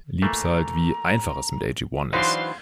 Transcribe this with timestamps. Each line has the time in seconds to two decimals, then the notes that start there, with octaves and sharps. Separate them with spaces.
0.22 E3 A3 A#3 A#5
2.13 E3 F#3 D4 D#4 C5 D5 F5 C6